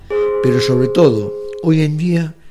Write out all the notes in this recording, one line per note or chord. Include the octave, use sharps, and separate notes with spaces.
G#4 C5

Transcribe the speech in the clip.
Pero sobre todo, hoy en día